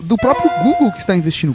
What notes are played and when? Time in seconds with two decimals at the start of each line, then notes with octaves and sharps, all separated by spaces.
0.19 E5
0.24 F#5
0.29 F4
0.34 B4
0.39 F5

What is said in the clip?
do próprio Google que está investindo